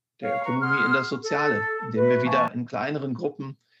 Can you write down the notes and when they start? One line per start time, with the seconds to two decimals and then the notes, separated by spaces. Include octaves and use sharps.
0.23 C#5 F5
0.45 B4 A#5 C#6
0.60 G#4 F#5 C6 F6
1.23 A4
1.96 A3 F#4 B4
2.25 E3 A#3 E5 A5 C#6